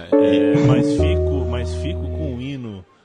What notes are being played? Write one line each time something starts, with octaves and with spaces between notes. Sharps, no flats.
D4 A4 C#5
E2 F#4 D#5